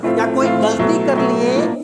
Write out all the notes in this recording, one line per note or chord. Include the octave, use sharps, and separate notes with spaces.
A2 F3 A3 C4 F4
A2 F3 A3 C4 F4
B2 F#3 A3
B2 F#3 A3
A2 F3 A#3 D4